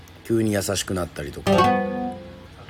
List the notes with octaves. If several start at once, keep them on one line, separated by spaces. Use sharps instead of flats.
G3
F3
F#4
B3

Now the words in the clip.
急に優しくなったりとか。